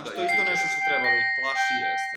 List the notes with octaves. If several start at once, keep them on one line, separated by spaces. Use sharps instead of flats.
F5
G5 C7
G5
G5
G5 A#6
G5
G5